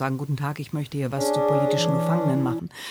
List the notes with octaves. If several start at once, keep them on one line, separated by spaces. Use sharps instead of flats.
C#4 D4 G#4
E3
E4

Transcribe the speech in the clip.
sagen, guten Tag, ich möchte hier was zu politischen Gefangenen machen.